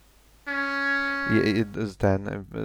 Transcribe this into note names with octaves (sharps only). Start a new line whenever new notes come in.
C#4